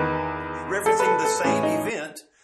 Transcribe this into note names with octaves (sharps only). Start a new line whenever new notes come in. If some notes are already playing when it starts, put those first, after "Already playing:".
Already playing: E2 D#3 B4
A4
B4
A4
A4
A2 E3 C#4
D#4